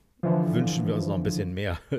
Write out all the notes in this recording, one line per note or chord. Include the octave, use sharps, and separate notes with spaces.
D3 E3 F3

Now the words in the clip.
wünschen wir uns noch ein bisschen mehr